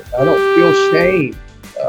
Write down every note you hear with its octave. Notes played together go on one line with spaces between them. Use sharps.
G4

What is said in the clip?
I don't feel shame,